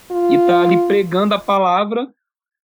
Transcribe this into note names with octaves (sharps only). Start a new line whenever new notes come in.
F4